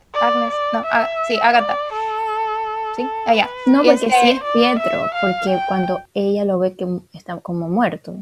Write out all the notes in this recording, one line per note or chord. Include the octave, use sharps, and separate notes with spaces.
D5
D5
E5
D5
A4
A4
B4
C5
D5
E5
F5
G5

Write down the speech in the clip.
Agnes, no, sí, Agatha. ¿Sí? Allá. No, porque este sí es Pietro, porque cuando ella lo ve que está como muerto,